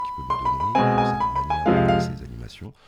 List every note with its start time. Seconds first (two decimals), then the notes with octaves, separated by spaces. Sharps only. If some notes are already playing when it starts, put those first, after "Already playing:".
Already playing: B5
0.30 C6
0.45 B5
0.60 B5
0.75 B2 G#3 C4 G#5
0.98 G#5
1.20 B5
1.36 B5
1.50 G#5
1.66 F2 C3 F3 G#3 F5
1.76 F5
1.88 F5